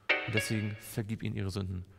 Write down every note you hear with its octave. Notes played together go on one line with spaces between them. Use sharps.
D#4 F#4 G4 A4 C5 D5
C#5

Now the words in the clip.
Und deswegen vergib ihnen ihre Sünden.